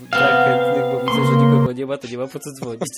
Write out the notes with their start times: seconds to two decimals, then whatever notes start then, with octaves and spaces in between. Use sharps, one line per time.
0.13 C3 B3 F5
1.08 C#3 A#3 C6